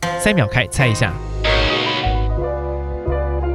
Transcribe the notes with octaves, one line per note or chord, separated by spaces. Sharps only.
F3
D#3 D#4 C5
C#2 A#2 D#4 F#4 A#4 C#5